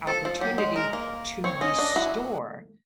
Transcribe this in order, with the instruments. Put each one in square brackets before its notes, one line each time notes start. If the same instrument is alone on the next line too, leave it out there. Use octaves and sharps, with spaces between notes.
[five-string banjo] F3 [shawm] A4
[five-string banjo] F3
[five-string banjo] F#3 [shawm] G4
[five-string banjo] G#3
[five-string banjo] G#3 [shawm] A#4
[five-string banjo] A#3
[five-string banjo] C4 [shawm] C#5
[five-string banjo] C#4 [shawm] D#5
[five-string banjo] D4
E4 F#4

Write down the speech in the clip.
opportunity to restore